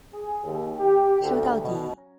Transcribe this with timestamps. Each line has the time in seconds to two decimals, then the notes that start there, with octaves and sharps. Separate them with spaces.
0.14 G#4
0.44 D#2
0.79 G4
1.21 D2
1.63 B2